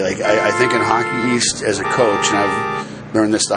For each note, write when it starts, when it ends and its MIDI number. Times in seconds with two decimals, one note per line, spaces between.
0.24 1.35 65
0.24 1.35 69
0.24 1.35 77
0.24 1.35 84
1.84 2.81 67
1.84 2.81 68
1.84 2.81 70
1.84 2.81 81
1.84 2.81 82
1.84 2.81 86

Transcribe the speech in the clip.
Like I, I, think in Hockey East as a coach, and I've learned this the